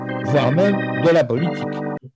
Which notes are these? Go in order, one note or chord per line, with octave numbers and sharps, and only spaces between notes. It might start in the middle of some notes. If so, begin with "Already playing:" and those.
Already playing: B2 G3 C4 D#4
C5
D5
D#5
D3 G3 B3 D#4 F5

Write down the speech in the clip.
voire même de la politique.